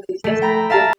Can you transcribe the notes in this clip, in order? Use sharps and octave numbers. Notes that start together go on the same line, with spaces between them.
A3 A4
G5 A#5 B5
E5 F5 A5 A#5